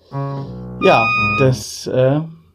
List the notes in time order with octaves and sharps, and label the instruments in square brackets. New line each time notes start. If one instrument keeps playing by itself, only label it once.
[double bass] C#3
B1
[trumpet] D#6
[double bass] C2 G#2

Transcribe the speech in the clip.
Ja, das äh,